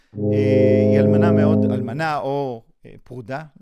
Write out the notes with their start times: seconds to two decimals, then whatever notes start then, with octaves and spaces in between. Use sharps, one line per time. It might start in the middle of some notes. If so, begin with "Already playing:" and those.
0.16 G#2 C3